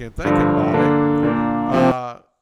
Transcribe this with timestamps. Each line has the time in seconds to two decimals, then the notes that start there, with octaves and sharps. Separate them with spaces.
0.25 G2 D3 F3
0.74 D3 A#3 D4
1.23 A#2 A#3 D4
1.73 C3 F3 C4